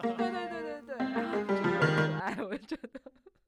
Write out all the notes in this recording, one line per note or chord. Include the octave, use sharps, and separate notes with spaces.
A#3
A#3
C4
A#3
G#3
G3
F3
D#3
D#3